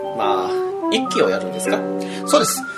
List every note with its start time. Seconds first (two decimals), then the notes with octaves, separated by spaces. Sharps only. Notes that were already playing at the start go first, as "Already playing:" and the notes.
Already playing: G4 D5 A5
0.22 F#4
0.70 G4
0.82 E4
0.94 C4
1.06 F#3
1.18 F#3
1.66 D4 G4 B4
2.55 C4